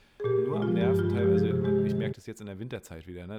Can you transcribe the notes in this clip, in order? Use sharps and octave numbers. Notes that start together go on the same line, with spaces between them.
G#4
A#2 G4
A#2
G#3
F4
F3
G2 G4
G2 F4
G#3
F3 G4
C3 G#4
C3
G#3 G4
D#3